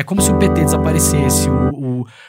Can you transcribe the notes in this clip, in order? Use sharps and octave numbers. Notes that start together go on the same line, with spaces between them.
E2 D3 G3 B3